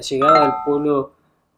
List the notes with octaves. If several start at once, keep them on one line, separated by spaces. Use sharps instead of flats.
D#6
E6
F#5
A5